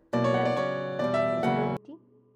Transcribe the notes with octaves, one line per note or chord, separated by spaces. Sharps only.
B2 F#3 A#3 E4 D5
C#5
F#5
D5
C#3 F#3 C#4 C#5
E2 B2 G3 D5
E5
E2 C#3 F#3 A#3 C#4 F#5